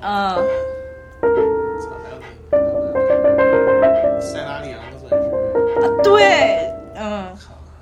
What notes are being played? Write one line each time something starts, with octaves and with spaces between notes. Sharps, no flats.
C5
A#4
A4
D5
D5
C5
D5
D5
C5
A#4
C5
E5
D5
D5
C5
A#4
A#4
D5
D5
E5